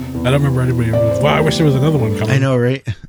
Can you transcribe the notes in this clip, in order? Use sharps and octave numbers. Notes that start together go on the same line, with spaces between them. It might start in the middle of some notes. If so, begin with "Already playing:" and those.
Already playing: E2 C3
E2
E3
E2
C3 D5
C5
D2
G4
E3
G3
G2 A3